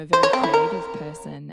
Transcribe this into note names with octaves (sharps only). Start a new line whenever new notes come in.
C5
C#5
C4
E4
A#4